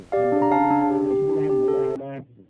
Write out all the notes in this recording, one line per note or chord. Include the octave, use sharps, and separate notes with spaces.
G4 D5 F5
D4
A#5
D4 F5 A5
D4
G4
G4
D4
G4
A4